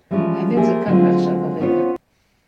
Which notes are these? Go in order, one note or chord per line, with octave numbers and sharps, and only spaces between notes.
E3 F3 G3 G#3 C#4
F3 A3 A#3 G4 G#4
D3 F#3 G#3 A3 C4 F4
B3 C#4 F4 C5 C#5